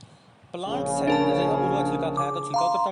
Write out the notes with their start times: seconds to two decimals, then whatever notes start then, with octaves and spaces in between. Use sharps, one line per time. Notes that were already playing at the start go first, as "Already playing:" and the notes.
0.68 A#1 C#3
1.07 D4 A#4 A5
2.17 D6
2.54 F5 A#5 C6